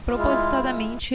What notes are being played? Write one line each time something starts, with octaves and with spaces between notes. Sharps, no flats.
G#3 E4 F4